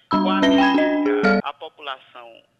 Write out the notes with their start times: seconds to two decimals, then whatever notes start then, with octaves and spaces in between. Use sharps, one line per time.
0.11 G3 D4 B5 E6
0.42 C#4 B4 E5 A#6 G7
0.58 G5 G#5 B5 G#6
0.75 D4 D#5
1.06 G#4
1.23 G3 A4 D5 F5 F6